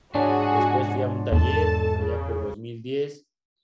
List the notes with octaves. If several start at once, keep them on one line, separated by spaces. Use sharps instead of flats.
G#2 F3 D4 F#4 G#4 C#5 G#5
E2 A4 A5
C#3